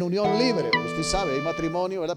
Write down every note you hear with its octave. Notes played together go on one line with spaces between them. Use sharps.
E3 E4 A4 E5 F#5
E3 B3 D5 B5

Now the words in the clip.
unión libre. Usted sabe, hay matrimonio, ¿verdad?